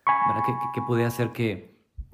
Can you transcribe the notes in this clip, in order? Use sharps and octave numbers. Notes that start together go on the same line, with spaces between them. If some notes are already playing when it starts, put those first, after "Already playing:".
G#5 B5 C#6